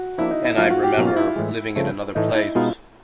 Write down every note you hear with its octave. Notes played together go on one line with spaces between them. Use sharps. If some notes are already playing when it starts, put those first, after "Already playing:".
Already playing: F#4
F3 A#3 D4 E4
D#4
E4
F#3 A#3 D4 F4
F#4
G4
B2 F#3 A#3 C#4
F4
E4
E4
A2 E3 G#3
C#3 F3 A3
A2 E3 A3 D#4
E4
B2 G#3 B3 D#4 F4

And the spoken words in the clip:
And I remember living in another place